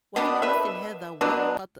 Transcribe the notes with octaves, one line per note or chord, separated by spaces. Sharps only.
B2 B3 D4
B4 E5
B2 F#3 B3 D4